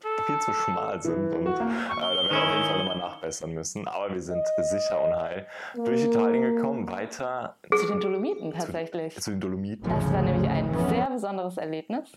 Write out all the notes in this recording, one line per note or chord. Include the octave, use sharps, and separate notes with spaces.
A4
E3
F#4
A#3
C#6
G7
D#3 C#4 E4
D#5
A#3
G#4
G#1 D2 A2 C#3 F3
F2 E3 B3 C#4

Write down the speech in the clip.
viel zu schmal sind. Und äh, da werden wir auf jeden Fall nochmal nachbessern müssen. Aber wir sind sicher und heil durch Italien gekommen. Weiter. Zu den Dolomiten tatsächlich. Zu, zu den Dolomiten. Das war nämlich ein sehr besonderes Erlebnis.